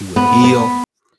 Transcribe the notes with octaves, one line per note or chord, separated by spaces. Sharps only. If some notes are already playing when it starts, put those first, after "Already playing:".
B3
B3